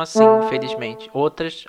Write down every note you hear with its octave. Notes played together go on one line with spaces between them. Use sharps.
A3